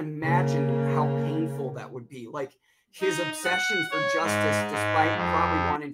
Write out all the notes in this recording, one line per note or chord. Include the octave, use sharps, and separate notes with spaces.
C#3 A#3
D#4
F#5
C#5
G#2
G#2
F2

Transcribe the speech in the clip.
imagine how painful that would be. Like his obsession for justice, despite probably wanting